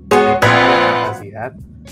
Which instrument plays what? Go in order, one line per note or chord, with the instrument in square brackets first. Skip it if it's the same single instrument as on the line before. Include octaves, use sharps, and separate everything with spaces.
[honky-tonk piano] G#3 F#4 G#4 [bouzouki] B3 C#5
[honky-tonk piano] A#1 G#6 B6 [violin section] C4 F4 F#5 [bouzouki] B4